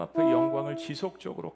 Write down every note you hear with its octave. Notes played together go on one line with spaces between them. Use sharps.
E4